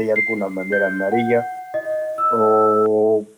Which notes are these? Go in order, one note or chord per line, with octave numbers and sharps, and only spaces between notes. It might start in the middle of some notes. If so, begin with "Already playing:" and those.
C7
G6
F#5
D#5
E6